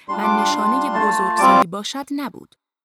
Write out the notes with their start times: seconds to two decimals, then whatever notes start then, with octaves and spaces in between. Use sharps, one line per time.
0.09 G3 D4 F4 C6
0.23 D6
0.37 C6
0.52 G3 D4 F4
0.95 A3 F4 A5
1.38 G3 C4 F4 D6